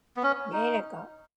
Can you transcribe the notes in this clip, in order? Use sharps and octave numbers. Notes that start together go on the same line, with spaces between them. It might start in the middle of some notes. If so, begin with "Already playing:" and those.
B3
C#4
D#4